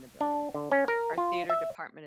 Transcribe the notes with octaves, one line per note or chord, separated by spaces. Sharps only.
D4
D3
C#4
A#4
F4
E5